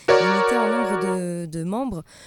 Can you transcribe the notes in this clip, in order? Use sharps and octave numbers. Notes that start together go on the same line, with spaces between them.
F#4 A#4 C#5 D5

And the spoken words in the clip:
Limités en nombre de, membres.